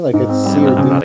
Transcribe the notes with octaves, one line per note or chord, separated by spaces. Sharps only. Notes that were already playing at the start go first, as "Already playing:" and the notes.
G#2
C4
G3
C4
C#3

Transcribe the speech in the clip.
Like it's Yeah, C or I'm D not